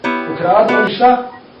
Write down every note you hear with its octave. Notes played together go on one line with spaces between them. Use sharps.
B3 E4 G4 C#5
B3 F#4 B4 D5